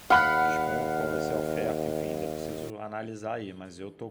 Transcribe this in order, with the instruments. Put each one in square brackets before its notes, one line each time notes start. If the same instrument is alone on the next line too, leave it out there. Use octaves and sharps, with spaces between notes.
[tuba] D#2 [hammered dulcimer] F5 [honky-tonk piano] F#5 B5 F#6